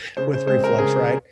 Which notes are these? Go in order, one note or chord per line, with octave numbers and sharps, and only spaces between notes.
C#3 C5
C5
G#3 C4 C5
A#4
C#3 G#4